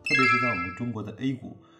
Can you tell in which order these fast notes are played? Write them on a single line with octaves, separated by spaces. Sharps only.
E7 C7 G#6 E6 D7